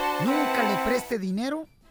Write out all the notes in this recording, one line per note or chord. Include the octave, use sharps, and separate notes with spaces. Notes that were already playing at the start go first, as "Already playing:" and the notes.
Already playing: D4 F#4 C5 A5
C4 E4 B4 F#5 A5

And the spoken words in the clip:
Nunca le preste dinero,